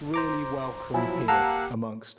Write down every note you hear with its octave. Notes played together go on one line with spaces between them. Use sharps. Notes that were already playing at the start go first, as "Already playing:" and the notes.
C5 A#5 D6
F3 F#3 E4 G#5
A#3 G4 F5 F#5 A5 A#5 E6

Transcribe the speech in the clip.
really welcome here amongst